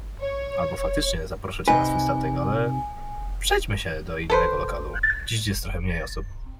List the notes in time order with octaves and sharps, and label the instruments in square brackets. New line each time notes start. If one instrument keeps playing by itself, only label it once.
[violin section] C#5
[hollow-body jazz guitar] C3 D#4 B4 [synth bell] G#5
[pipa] A4 B4 C5